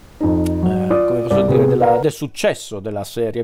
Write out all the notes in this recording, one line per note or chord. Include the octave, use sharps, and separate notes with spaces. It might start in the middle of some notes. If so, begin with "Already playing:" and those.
F2 D#4
F#3
F4 D5 D#6
C2 D5
C3 B3 G#4
A#4 B4 D5 F5 F#5 A#5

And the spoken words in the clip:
eh, come posso dire, della, del successo della serie.